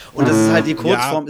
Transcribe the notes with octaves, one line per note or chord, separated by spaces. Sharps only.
C#3
B2
A2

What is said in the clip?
Und das ist halt die Kurzform ja.